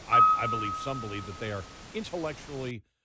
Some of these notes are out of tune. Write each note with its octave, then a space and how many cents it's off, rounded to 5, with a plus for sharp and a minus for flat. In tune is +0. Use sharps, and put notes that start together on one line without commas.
D#6 +35